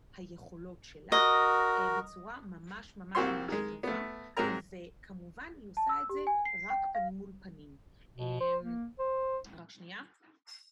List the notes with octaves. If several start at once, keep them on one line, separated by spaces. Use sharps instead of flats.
F#4 A#4 D#5
C2 A#3 C4 F#4 C#5 C6
D#3 G#3
A3 B3
G#2 F#3 C4 A#4 A#5
A5
E6
G4
G#5
C7
G5
F5
B2
C5
A#3
C5